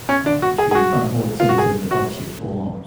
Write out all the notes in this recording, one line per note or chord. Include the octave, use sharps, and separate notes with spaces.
C#4
D4
F#4
G#4
G#4
F#4
F4
F#4
G#4
F#4